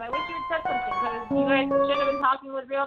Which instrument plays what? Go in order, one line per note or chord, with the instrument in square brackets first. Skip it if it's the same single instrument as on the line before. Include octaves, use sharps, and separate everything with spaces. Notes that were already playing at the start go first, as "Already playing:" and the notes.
[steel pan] C6
F#5
C#6
A5
C#4
C#5
D6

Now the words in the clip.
I wish you had said something because you guys should have been talking with Real